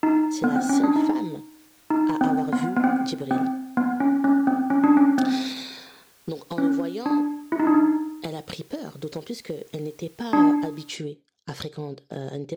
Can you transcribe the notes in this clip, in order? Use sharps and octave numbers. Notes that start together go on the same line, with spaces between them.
D#4
B3
C4
C#4
D4
D#4
D#4
C4
B3
B3
C4
C4
B3
C#4
C#4
C4
C#4
D4
C#4
C4
C#4
D4
E4
D#4
D4
D#4
D4